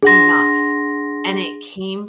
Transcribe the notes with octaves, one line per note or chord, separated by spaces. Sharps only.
D4 G#4 F#5 C6 A#6